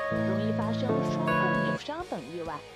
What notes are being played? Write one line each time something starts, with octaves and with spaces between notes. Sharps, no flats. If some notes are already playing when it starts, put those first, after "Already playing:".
Already playing: C#5 D#5
A2 E3 A3
D3 F3 A3
B4 C#5